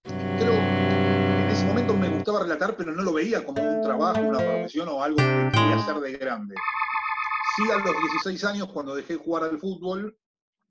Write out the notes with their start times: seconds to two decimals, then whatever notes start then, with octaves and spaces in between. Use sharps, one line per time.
0.10 G2 C3 F#3
3.56 A3
4.15 A3
4.39 F3
5.18 C3 D4 G4
5.53 A2 G#3 G5
6.56 A5 C6 C#6 D#6